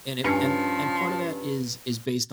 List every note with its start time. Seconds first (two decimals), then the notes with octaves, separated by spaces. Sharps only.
0.24 G2 F3 C#4 C#7